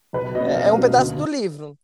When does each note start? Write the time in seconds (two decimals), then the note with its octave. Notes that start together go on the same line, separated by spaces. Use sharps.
0.13 B1 B4
0.35 B2 F#3 A#3 C#4 D#5
0.55 B1 F5
0.76 B2 F#3 A#3 C#4
0.96 D2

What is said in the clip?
É, é um pedaço do livro.